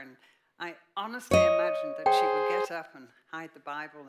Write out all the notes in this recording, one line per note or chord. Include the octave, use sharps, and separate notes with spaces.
C#5 D#5
G#4 C5 G5